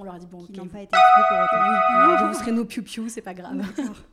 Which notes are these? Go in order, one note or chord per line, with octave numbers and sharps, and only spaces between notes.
E5 F#5 D#6